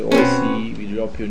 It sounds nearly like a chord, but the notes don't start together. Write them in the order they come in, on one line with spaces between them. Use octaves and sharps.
C#4 C4 B2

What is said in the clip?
OSCE, with the European